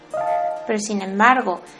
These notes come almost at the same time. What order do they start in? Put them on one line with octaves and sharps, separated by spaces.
D#5 F5 A5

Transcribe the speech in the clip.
pero sin embargo